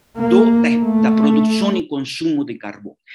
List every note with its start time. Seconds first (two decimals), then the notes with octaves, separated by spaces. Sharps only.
0.17 A#3
0.82 A3